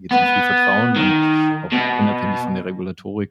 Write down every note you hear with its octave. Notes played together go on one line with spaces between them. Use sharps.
B3
D#3
B2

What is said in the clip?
geht es um viel Vertrauen und auch unabhängig von der Regulatorik